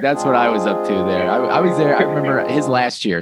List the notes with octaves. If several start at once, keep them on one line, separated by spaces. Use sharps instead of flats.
G#3 C4 D4 F4 G#4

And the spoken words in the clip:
That's what I was up to there. I, I, was there. I remember his last year.